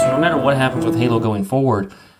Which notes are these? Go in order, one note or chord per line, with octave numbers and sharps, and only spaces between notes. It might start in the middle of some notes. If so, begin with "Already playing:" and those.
Already playing: F#1 E5
F#1
E3